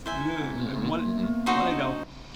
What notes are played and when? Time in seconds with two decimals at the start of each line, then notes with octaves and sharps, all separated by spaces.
0.06 E4 C5 E5 G#5
0.23 E4
0.41 C4
0.59 B3
0.76 A#3
0.99 A#3
1.18 A#3
1.23 B3
1.46 C#4 D#4 F#4 A4 C5
1.70 D4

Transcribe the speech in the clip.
É Uhum, mó, uhum. mó legal.